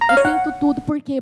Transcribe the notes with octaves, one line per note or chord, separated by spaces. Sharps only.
A#5
F5
C#5
F#5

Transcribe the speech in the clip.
Eu printo tudo, por quê?